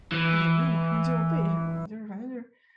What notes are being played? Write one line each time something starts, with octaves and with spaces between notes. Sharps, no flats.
E3